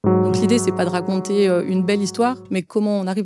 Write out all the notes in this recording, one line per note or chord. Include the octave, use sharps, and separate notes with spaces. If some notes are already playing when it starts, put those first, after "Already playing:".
G#2 F#3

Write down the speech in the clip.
Donc l'idée, l'idée, c'est pas de raconter euh, une belle histoire, mais comment on arrive